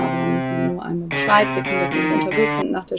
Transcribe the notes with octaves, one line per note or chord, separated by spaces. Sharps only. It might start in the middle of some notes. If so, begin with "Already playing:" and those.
Already playing: C3
C#3
C#3
C3
C#3
D#3
D3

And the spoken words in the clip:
Aber dann müssen wir nur einmal Bescheid wissen, dass sie noch unterwegs sind nach der